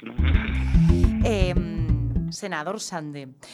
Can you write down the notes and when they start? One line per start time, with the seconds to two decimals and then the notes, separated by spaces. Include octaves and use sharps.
0.18 D#2
0.34 A3
0.48 C2
0.74 E3
0.89 F2
1.03 A3
1.21 G1
1.41 C#3
1.56 G#3
1.77 A#2
1.89 A#1
2.16 E3